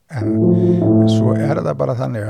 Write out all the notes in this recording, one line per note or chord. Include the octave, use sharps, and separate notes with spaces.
A2
F3
F3
A2